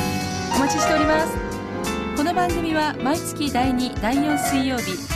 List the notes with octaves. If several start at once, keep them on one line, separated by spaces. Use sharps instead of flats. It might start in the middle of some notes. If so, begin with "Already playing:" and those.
Already playing: F#2 D3 F#3 B3 G#5
D3 F3 B3 A#5
G#5
D#5
F5
D#5
G#2 F3 B3 A#4
F2 F3 G#3
G#2 D#3 G#3 B3 B4
B2 F#3 B3
F2 D3 F3 G#3 B3 F#5
F2 D#3 A#3 F5
F#5
F5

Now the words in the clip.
お待ちしております。この番組は毎月第2第4水曜日